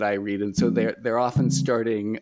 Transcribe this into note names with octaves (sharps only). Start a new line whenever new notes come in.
F3 G#3 C4
C#3 E3 G3 C4